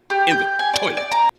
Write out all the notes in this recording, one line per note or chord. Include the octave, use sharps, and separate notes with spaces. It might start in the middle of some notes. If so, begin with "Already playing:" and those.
G4
G6
G#5
D5
D5
A#5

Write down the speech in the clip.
in the toilet,